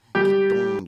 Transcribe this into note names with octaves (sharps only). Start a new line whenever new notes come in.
G3 G4